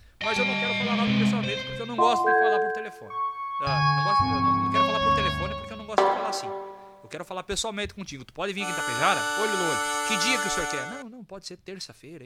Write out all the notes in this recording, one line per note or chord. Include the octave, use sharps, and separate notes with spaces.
D#5 A5
G3
G#3 B3
C3
C5
F4 D#5 F5 F#5 C6
A4 F#5 G6 G#6
C#6
D3 G#5
G#2 F3 C4
C#5
D2 G2
G3
D4 A4 F#5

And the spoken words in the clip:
Mas eu não quero falar nada pessoalmente porque eu não gosto de falar por telefone. Ah, não, gosto, não, não quero falar por telefone porque eu não gosto de falar assim. Eu quero falar pessoalmente contigo. Tu pode vir aqui em Tapejara? Olho no olho. Que dia que o senhor quer? Não, não, pode ser terça-feira.